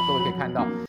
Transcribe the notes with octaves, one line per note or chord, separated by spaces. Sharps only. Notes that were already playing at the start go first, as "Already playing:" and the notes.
Already playing: F2 B5
F#3
A#3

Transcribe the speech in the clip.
各位可以看到，